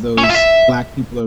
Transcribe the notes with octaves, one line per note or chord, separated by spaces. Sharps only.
C#4
E5
F4
E5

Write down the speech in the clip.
those black people are